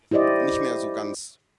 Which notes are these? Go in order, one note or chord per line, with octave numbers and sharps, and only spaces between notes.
E4 G4 C5 D5 D#5